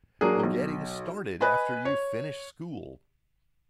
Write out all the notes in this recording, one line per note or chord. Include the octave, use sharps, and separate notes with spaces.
F#3 A#3 D4 G#4
B1
B4 D#5 G#5 B5
C#5